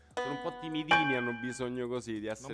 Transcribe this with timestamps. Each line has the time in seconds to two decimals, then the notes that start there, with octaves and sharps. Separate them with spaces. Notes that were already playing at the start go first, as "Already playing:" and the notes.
0.17 B3
0.91 G#5 C#6 G6 D7 F#7